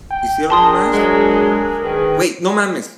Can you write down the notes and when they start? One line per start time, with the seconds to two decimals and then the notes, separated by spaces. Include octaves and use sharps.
0.11 G5
0.50 D4 G#4 A#4 A5 C6 D#6
0.93 F#3 G#3
1.83 D#3 G#4 B4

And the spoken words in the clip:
hicieron más. Güey, no mames.